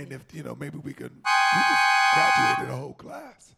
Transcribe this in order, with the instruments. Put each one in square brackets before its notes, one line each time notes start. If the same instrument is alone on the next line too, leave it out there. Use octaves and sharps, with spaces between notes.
[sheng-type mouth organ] G5 G#5 C6 C#6 D#6 F#6